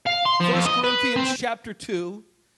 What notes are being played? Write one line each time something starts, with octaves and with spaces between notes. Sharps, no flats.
F5
C6
F3
F2
D#5
B4
C4